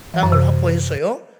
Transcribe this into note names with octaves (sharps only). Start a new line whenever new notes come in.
E3
F#2
C3